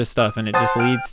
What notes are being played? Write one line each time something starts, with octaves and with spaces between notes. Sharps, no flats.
D#6
C5 F#5 A5 C6 D#6 A6
G5 F6 D7